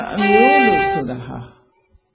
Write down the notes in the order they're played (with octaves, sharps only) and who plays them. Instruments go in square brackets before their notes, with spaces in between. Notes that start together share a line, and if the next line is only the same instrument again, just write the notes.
[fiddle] G4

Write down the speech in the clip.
အမျိုးလို့ဆိုတာဟာ